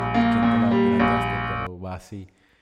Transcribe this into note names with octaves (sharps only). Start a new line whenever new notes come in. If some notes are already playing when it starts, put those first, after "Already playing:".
Already playing: A#1 G3
A#3
A#2
G3
A#1